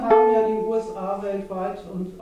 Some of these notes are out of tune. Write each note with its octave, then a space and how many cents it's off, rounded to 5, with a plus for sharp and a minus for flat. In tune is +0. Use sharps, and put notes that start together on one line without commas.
A4 -10